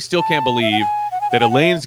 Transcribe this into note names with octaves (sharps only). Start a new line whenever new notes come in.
A5
E5
F#5
G#5
F#5
G#5
F#5
G#5
F#5
E5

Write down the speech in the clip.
still can't believe that Elaine's